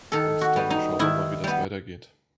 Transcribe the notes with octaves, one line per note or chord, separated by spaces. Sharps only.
D#3 A4
F#4
G3 B3
D#4
D#3 E4
G3 B3